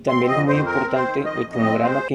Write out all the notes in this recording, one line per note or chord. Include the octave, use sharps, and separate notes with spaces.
C4 C6
F2 D#5
F2 C5
C4 A#4
C4
C5
D#3
F2 D#5
F2
D#5
C4
G#3 C5